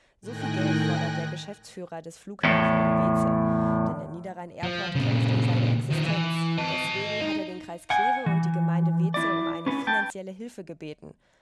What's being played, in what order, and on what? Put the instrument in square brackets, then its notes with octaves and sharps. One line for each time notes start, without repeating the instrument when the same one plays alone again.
[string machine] A2 D#3 G5 G#5 F#6 A#6
[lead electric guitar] E2 A2
[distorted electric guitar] F3
A#2 C#3
D#3 F3
E3
D#5 A5
D#4
[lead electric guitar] F#5 G#5
E3
E4 D5
C#4 B4
G5 A5